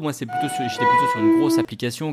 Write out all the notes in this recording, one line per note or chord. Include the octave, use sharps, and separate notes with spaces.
F#5
B4
E4